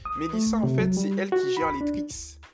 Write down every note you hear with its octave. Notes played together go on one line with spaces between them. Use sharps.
D#6
A3
C3
F#3
G3
F#4
B5
D4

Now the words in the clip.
Mélissa, en fait, c'est elle qui gère les tricks.